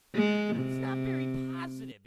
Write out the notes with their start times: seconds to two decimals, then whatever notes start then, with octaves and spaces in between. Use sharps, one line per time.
0.15 G#3
0.56 C3